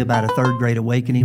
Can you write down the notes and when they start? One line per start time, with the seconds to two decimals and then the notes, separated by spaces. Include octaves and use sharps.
0.14 A4
0.29 B4
0.45 C5